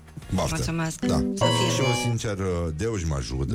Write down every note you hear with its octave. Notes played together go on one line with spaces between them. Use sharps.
G3 B3
E2 A#2 C5 C#5 A#5 B5
B2 D5 G#5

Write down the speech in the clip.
Baftă. Mulțumesc. Da. Să fie. Și un sincer uh, Deus mă ajută.